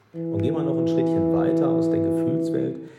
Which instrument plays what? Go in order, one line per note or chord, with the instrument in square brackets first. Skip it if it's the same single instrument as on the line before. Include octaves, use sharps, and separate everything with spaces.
[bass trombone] E3